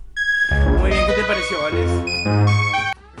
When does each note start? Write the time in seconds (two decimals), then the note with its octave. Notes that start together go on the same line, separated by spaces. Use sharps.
0.17 G#6
0.51 C#2
0.65 A#1
0.91 D#5
1.08 B4
1.33 C#6
1.72 F2
2.07 D#7
2.25 G#2
2.47 C#6
2.73 G5